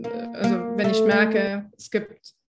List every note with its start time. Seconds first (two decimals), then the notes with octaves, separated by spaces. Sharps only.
0.04 A#3
0.44 A#3
0.84 A3
1.11 A3